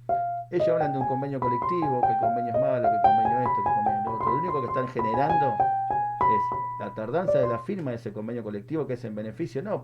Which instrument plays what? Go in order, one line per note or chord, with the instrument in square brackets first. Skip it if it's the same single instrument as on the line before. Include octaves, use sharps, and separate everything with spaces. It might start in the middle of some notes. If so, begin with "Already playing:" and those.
[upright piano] F5
D#5
G5
G#5
B5
C6
G#5
G5
F5
D#5
F5
G5
G#5
B5
G#5
G5
B5
C6
B5
C6
C6
B5
G#5
G#5
G5
G#5
B5
B5
D5
C6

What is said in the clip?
Ellos hablan de un convenio colectivo, que el convenio es malo, que el convenio esto, que el convenio lo otro. Lo único que están generando es la tardanza de la firma de ese convenio colectivo que es en beneficio no